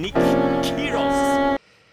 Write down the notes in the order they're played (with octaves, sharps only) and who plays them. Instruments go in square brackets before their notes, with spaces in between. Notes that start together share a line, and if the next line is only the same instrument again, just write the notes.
[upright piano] C3 F3 A#3 D4 [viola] C#4
[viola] C#4